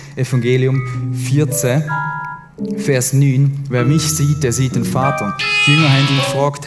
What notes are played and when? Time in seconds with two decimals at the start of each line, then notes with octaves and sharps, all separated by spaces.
0.30 C3 G#6
0.73 G1 B2 D#6 B6 C#7
0.94 C2 B2 C4
1.48 B4 D5
1.87 G#5 A#5 B5 F6 G#6
2.58 C#3 G3 G#3 C#4 A4
3.78 F2 D#3 E6
4.72 F#2 A#2
5.02 D#5 G5 D6
5.41 G#4 E6 A6
5.78 B2 F#3 E6
6.18 C4 C#5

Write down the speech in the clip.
Evangelium 14, Vers 9, wer mich sieht, der sieht den Vater. Die Jünger haben ihn gefragt,